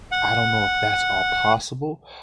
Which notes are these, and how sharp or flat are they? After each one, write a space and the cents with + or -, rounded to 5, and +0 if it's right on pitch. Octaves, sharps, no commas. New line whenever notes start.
F#5 -10